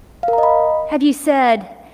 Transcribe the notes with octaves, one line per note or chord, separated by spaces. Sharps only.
F5
A#4
A#5
D#5
B5